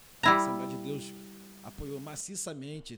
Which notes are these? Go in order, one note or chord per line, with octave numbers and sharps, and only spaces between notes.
G3 E4 A#5